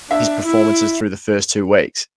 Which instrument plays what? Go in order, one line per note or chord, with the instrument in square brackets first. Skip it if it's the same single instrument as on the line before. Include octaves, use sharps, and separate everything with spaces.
[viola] D4 [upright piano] E5
[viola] E4